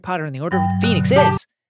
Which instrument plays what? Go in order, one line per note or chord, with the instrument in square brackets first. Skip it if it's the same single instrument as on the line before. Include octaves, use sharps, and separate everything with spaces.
[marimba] G2 F#3 G5
B2 D3 F#3
[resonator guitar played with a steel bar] G4 A5